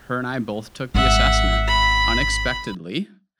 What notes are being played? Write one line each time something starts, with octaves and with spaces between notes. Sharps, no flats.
G#1 E5 F#5
B5